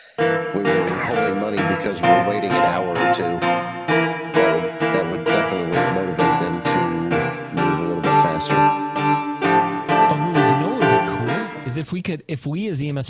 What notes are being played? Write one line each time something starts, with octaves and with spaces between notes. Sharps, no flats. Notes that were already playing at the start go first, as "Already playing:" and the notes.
G2 E3 A#3
G2 E3 A#3
G2 E3 A#3
G2 E3 A#3
A#2 F3 C4 F4
A#2 F3 C4 F4
A#2 F3 C4 F4
A#2 F3 C4 F4
E3 A#3 E4 A#4
E3 A#3 E4 A#4
E3 A#3 E4 A#4
E3 A#3 E4 A#4
E2 C3 E3 A#3 D4
E2 C3 E3 A#3 D4
E2 C3 E3 A#3 D4
E2 C3 E3 A#3 D4
D3 G3 D4
D3 G3 D4
D3 G3 D4
D3 G3 D4
A2 F3 A3 D4 G4
A2 F3 A3 D4 G4
A2 F3 A3 D4 G4
A2 F3 A3 D4 G4
G3 A#3 E4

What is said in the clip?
If we were withholding money because we're waiting an hour or two, that would that would definitely motivate them to move a little bit faster. Oh, you know what would be cool is if we could, if we as EMS